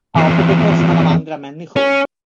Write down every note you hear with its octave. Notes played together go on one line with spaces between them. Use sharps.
E2 F3
C#4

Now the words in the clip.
Ja, på bekostnad av andra människor.